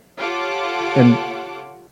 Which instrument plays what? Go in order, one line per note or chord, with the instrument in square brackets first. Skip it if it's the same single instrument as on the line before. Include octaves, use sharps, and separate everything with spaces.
[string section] F4 G4 A4 C#5 F#5 D6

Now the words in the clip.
And